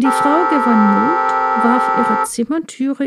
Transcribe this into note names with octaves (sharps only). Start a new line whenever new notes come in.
C4 G4 A4 A#4